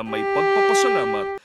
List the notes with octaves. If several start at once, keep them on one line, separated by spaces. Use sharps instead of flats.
G4